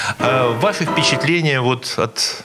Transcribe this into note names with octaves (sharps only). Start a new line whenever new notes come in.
G#2 D3 D#4 E4
A#4
G2 F3 A3 E4 B5 C6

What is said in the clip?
Ваши впечатления вот от